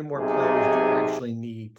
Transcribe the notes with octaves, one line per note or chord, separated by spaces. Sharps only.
B1 C3 D#4 G#4 A4